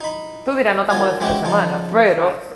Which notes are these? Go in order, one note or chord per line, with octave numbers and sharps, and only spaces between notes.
D#4 B5
D#2 F#3 F4 G#5
G#3 C4 C#4 E4 F#4 G4
C#3 F3 D#4 F4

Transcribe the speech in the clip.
Tú dirás, no estamos de fin de semana, pero